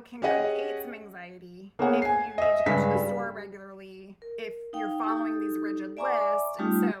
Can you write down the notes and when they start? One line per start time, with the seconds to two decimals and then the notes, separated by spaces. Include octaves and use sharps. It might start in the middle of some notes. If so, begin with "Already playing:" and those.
0.22 C#4 G4 G#4 D#5 F#5
1.79 A#3 B3 G#4 C#5 F#5
2.02 G#5 C7
2.38 D#5 E5
2.66 G2 C#3 G#3 G4 B6
2.95 G3
4.22 A#4
4.73 D#4 F5 G5
5.04 D#4 G4 A4
5.97 D5 E5 G#5 A#5 C#6 D6
6.59 G3 A3 C#4 D#4 F4 G4